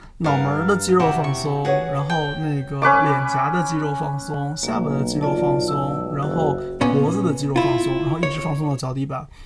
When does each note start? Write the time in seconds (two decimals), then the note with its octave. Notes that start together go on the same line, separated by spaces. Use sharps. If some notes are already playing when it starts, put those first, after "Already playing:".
0.24 G2 A#4 F5 F#5
1.00 C3 E4 F#4 G4
1.24 C#6
1.65 F#4 G#4 B4 C#5 F#5
2.10 G5
2.82 C#4 B4 C#6 D6
4.63 B1 A#3
5.21 F4 D5 A5
5.68 E6
6.23 F#1 F#4
6.81 A#2 B3 C#4
7.56 E4 F4
8.23 C#5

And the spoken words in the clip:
脑门儿的肌肉放松，然后那个脸颊的肌肉放松，下巴的肌肉放松，然后脖子的肌肉放松，然后一直放松到脚底板。